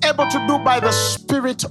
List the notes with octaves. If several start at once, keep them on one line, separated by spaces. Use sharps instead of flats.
E3 G5 A#5 B5
G#2 A4 B4 D5 C6 A6